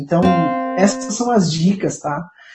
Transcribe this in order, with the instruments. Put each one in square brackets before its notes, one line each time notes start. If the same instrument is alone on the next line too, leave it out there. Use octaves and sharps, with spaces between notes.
[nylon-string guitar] C4 F5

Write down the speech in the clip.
Então, essas são as dicas, tá?